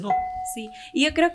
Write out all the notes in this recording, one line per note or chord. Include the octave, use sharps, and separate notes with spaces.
F#5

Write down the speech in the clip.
no. Sí, y yo creo